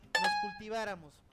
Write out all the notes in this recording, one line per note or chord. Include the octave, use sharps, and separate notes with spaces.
A5
G#5